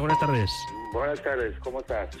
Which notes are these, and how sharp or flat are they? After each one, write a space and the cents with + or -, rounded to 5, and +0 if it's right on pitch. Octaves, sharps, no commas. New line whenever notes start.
A#5 +30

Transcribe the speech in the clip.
Buenas tardes. Buenas tardes, ¿cómo estás?